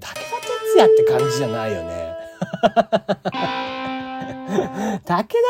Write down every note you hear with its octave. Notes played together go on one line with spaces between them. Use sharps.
D#4
A4
E4
C4 B5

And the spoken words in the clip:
武田鉄矢って感じじゃないよね。武田